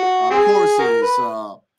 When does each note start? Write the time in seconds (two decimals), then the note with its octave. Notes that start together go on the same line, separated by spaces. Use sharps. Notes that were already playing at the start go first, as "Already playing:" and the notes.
Already playing: F#4
0.31 C4 G#4
0.79 F#4 A#4
1.02 B4